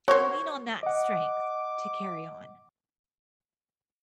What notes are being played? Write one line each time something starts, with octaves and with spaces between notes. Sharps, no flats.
F#4 A#4 C5 C#5
D#5 F#5 D6